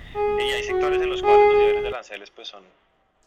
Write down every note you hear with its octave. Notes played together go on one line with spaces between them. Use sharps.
G#4
F#4
G#4